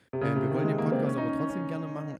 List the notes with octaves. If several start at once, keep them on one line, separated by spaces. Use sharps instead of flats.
C3
C#3
C3
D#3
G#3
A#3
C4
C#4
D#4
C#4
C#4
C#4